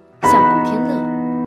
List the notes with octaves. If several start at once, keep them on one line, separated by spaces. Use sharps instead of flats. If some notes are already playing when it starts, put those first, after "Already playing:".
E3 B3 D#4 F#4 B5